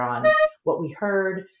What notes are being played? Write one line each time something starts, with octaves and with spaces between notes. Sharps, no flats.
D#5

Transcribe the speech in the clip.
on what we heard